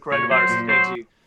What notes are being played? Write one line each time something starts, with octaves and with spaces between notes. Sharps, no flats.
A#2 C#5
F#3 C5
A#2
F#3 C5